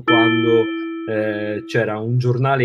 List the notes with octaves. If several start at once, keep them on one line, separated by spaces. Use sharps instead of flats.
E4 E6 A6 D7 G7